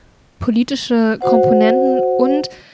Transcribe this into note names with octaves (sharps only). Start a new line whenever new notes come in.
F#4 C5 F#5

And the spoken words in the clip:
politische Komponenten und